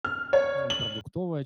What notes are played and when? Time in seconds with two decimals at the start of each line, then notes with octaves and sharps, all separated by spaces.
0.05 F6
0.33 C#5
0.70 F#7